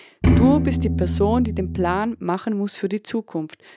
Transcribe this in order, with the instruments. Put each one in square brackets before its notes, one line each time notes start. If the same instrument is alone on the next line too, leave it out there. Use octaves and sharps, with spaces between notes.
[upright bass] E2 C4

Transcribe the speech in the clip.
Du bist die Person, die den Plan machen muss für die Zukunft.